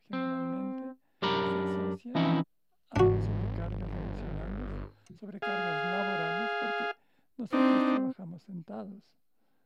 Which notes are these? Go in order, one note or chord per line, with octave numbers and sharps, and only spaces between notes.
C4
F#2 D4 G4 A#4 A#5 B5
E3 F3 C4 C#4 D#4 E4
G1 G#2 E3 D4 F#4
G#4 F5
C4 D4 D#4